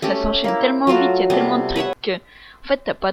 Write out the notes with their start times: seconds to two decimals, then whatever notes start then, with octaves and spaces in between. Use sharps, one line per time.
0.02 A3 C#4 G4
0.44 A#3 E4
0.87 F#3 A3 F4 F#4
1.30 C3 G3 A3 B3
1.76 B4 C#5 E5 F#5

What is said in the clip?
ça s'enchaîne tellement vite, il y a tellement de trucs que, en fait, t'as pas